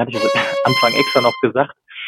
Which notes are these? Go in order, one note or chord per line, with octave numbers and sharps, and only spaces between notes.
C#5
C6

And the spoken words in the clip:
hatte ich das am Anfang extra noch gesagt,